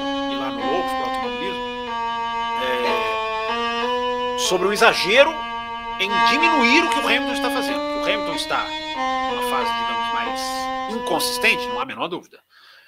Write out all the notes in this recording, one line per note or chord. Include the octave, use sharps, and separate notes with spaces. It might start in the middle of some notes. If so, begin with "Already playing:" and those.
Already playing: C#4
C4
B3
A#3
A3
A#3
B3
A3
A#3
A#3
A#3
C#4
D4
D#4
C4
B3
A#3
C4
B3